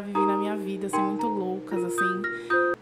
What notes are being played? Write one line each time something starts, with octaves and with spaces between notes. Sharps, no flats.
D#4 G4 A#4 A#5 D#6
D#4 A#4 G5 C6
A#5
F4
A#4
D#6 G6
F6 A#6
F4 C5 D#6 G6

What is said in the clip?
vivi na minha vida, assim, muito loucas, assim.